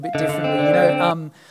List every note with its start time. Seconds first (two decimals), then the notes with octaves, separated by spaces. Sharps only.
0.03 F5
0.14 D3 D#5
0.29 D3
0.44 C4
0.58 D3 D5
0.74 C4
0.89 C4